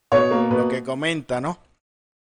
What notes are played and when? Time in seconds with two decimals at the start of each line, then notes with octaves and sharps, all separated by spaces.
0.12 B2 C#5
0.31 A#3
0.50 B2 B4